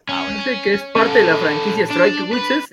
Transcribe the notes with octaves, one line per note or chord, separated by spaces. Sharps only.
C#4
C#4 A4
D4
B4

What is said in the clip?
A ver. Dice que es parte de la franquicia Strike Witches.